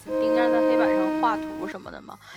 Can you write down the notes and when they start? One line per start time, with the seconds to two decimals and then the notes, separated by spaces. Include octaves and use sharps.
0.11 D#4 C5